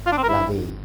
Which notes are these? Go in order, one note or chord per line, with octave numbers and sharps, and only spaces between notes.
F4
D4
C4
A#4
E4